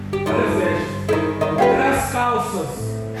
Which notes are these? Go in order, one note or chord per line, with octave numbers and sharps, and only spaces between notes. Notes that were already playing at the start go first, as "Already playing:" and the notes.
G4
F2 G#2 F3
C5
D#3 E4 G#4 C5 D#5
E2 D#3 D#5
C#4 F4 G4 B4 F5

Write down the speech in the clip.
olha as vestes, terá as calças